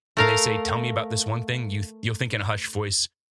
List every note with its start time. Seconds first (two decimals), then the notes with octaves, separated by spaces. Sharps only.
0.17 A3 A#4 F5